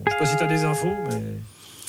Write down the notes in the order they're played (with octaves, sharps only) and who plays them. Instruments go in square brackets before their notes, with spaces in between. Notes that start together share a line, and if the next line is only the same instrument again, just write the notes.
[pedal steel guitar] G#4 F5